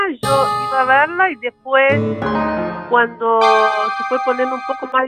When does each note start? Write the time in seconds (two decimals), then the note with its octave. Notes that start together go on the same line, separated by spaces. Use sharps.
0.23 G#4 D5
1.89 A2 D3
2.22 D2 G#4 C#5 C6
2.35 D#4
2.57 F3
3.41 G5 D6 D#6 C7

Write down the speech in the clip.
yo iba a verla y después cuando se fue poniendo un poco más